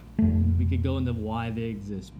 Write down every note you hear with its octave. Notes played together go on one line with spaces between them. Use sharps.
F2 A3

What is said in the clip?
And we could go into why they exist.